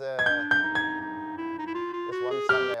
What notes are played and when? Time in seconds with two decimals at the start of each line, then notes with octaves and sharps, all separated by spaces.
0.19 G#6
0.26 D4 G6
0.51 G6
0.63 D#4
0.75 G#6
1.01 D#4
1.37 E4
1.59 D#4
1.66 E4
1.75 F4
1.93 F4
2.12 F#4
2.31 G#4
2.49 G4 F6